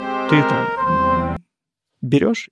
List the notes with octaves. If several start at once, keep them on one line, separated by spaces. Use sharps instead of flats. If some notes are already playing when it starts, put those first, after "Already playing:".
Already playing: G#3 C4 G4 C5
A#4
E2 C3 G3 C4 C5